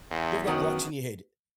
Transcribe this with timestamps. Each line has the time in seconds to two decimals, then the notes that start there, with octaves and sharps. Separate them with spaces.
0.11 E2
0.47 F#2 D#3 F#3 B3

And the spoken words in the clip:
you've got rocks in your head,